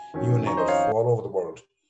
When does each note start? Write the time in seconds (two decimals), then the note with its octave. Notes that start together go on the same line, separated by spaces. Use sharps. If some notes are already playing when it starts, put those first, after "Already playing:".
Already playing: G#5
0.14 F2 D#3 F#3 C#4
0.47 A#5 C#6
0.57 C5 D#5
0.68 C#5 F5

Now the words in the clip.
you name it, from all over the world,